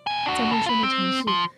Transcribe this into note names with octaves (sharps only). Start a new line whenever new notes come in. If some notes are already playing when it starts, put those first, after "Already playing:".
B2 G#5
D4 F#4
C#3 A4
F4 B4
C4
F3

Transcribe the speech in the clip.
在陌生的城市